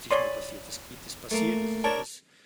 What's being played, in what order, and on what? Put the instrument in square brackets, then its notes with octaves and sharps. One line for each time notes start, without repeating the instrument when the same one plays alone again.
[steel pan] C#5 D5 C6 [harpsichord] B5 D#6
[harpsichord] A3 A#3
[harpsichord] D4 A#4 C#5 [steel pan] A5